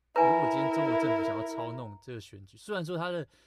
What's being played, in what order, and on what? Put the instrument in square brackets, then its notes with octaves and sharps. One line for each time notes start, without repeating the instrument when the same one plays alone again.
[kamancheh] E4 A#4 [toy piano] B4 G#5 [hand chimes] A#5